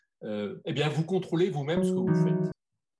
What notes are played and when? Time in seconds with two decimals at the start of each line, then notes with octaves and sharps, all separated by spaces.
1.77 F#3
2.07 D#3 E3 D#4